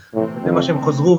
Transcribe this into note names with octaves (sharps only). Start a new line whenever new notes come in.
A2 C3 E3 A3 C4
F2